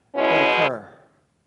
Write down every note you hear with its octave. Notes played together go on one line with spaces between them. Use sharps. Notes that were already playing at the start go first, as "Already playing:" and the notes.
B2 G#3 C#4 E4